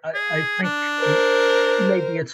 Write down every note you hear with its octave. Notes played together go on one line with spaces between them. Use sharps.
G#4
D4
A#4 C5